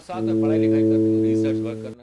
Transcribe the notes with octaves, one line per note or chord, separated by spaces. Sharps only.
A2